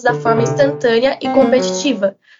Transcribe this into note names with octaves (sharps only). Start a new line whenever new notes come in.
D3
D3
C3
D3
C4
C4
A#3
F#3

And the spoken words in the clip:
da forma instantânea e competitiva,